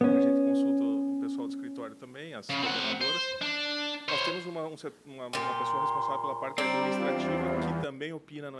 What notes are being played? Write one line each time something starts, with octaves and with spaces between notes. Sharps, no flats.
B3 C#4
C#3
C4 F#5
C5
D4
C5 C#5
A#2 G4 C6
G3 C4 D4 A#5
E2 F4